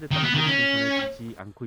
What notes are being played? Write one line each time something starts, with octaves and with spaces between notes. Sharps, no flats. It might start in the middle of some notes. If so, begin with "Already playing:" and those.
D#3
B3
D#3
C#4